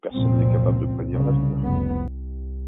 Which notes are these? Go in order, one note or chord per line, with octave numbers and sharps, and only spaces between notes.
F1 C#2 F#2 A#2 F3 C4
C2 C#3
F1 B3